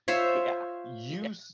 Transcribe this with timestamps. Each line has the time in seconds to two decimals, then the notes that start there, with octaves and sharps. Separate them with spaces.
0.08 F4 C5 C#5 E5